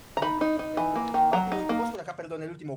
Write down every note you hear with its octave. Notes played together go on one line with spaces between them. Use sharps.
A#5
D#4 B5
D#4
D#4
E3
A#3
D#3
F#3 A#5
D#4
A#3